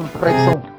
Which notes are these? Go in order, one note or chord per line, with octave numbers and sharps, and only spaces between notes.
C3 G#4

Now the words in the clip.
pra edição,